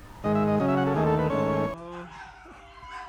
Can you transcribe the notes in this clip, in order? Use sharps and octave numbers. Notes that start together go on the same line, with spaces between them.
G#2 D#3 G#3 D#5
E5
D#5
C#3 F#3 C#4 D#5
E5
F#5
A4
D#2 D#3 A3 G#4
A4
B4
G#2 D#3 A3 C#4 C#5